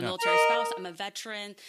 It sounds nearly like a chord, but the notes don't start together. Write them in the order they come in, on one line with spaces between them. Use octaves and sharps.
A#5 A#4 D#5